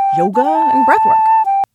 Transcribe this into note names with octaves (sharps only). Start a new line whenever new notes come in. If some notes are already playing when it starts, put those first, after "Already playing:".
Already playing: G5
A5
G5
A5
G5